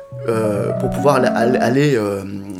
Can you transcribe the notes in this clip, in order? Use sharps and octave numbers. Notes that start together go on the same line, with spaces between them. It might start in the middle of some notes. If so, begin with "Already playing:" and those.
Already playing: C#5
B2
F#3
D#5
B2 D5
E5
F#3
F#5
C#4 F#5
D#5
A3
E5
A3 F5
F5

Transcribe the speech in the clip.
euh, pour pouvoir aller, euh,